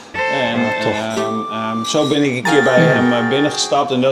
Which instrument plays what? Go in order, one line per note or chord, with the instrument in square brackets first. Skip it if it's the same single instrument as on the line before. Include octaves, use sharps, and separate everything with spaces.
[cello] A4 C5
A4 C5
[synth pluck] A3 G4 [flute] D6
[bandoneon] F#4 G#4 G5 [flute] A#4 [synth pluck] F5 G#5 A#5 [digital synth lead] A6